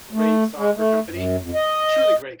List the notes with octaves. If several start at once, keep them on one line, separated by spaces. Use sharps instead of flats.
A3
G#3
A3
F#2
F2
D#5